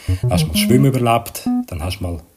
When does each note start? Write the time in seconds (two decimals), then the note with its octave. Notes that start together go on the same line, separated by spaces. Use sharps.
0.08 F#2
0.23 B2
0.34 F3
0.39 D#3
0.55 G#3
1.46 B3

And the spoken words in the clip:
Dann hast du mal Schwimmen überlebt, dann hast du mal